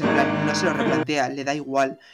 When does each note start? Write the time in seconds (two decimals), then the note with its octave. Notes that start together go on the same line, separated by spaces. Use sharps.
0.02 G#1 G#2 D#3 A#3 D4
0.86 D#3 A#3